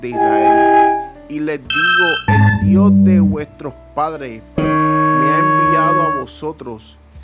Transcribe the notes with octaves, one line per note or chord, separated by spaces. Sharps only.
E4 G4 D#5 G5 G#5
E6 G6
G#2 A5
G2
D#3 C#5